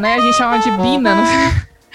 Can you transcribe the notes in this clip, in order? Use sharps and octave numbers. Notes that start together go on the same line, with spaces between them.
C6
D#5
A4
F#3
E4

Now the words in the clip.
né? A gente chama de Bina, não